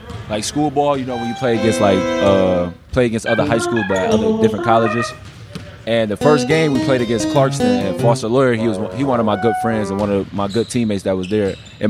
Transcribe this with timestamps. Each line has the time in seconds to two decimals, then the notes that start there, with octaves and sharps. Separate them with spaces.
1.10 G5
1.52 B3 E4 C5
3.26 G5
3.39 D3
3.54 F4
3.76 G#5
3.89 A#4
4.06 A3
4.58 F4
4.86 D#5
6.21 B3
6.50 G#4
6.75 D#4
6.99 C5
7.20 D#4
7.36 C#3
7.60 B3
7.81 F3
7.99 C3
8.56 F#2
9.29 F#5
9.70 G3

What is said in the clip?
like school ball. You know when you play against like uh, play against other high schools, but at other different colleges. And the first game we played against Clarkston and Foster Loyer, he was one- he one of my good friends and one of my good teammates that was there in